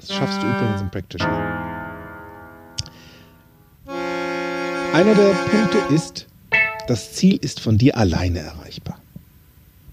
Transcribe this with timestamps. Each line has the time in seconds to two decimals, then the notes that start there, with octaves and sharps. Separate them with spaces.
0.10 G3
1.20 E2 G#2
3.88 F3 C#4
6.52 A4 E5